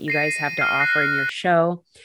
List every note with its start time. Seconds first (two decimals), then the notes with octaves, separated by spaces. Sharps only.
0.08 A#6 C7 D#7
0.59 F6 C7
0.79 F#6 A#6 C7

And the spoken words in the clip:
you guys have to offer in your show.